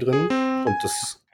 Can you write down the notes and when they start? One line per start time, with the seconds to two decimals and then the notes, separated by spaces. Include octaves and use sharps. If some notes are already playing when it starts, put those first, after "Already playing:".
0.13 G#4
0.30 C4
0.67 G#5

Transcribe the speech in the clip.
drin. Und das